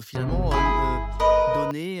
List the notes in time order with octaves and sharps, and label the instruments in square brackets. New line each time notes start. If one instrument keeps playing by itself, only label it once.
[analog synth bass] C3
G1
[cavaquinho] E4 G#4
A#4 B4 D#5